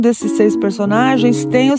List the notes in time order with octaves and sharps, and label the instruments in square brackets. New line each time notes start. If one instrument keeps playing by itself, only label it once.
[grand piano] C#4 [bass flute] E4
[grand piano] A#3
[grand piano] C#3 [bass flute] D#4
[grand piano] C#3
C#3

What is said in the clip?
desses seis personagens tem o